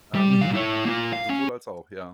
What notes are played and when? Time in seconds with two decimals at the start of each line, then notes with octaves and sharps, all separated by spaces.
0.15 G3
0.41 A#2 F5
0.54 E4 C#5
0.85 A#3 F4
1.13 F5
1.30 C#4